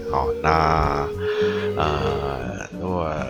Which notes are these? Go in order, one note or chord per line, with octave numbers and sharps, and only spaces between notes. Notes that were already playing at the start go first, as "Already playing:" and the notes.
Already playing: A#4
G#4
G#4
F#4
A#4
G#4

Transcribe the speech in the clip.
好，那呃，如果